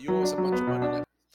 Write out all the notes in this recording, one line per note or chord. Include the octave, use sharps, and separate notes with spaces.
F#3
D4
F#3
B3
B2
D4